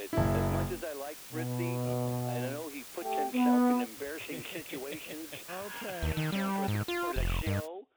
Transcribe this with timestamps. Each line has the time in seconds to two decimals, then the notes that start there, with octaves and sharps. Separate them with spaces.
0.13 F#1 E4
1.32 B2
3.03 A3 G4 G5
3.34 B3
6.03 D#2
6.17 D#3
6.32 G3
6.68 G#2
6.88 F4
7.16 F1
7.47 G2